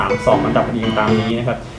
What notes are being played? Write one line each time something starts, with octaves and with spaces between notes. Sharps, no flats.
B4 C#7
B2 D3 D#3
C#2 A2 F#7
A#2 A3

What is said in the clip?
3-2 อันดับเรียงตามนี้นะครับ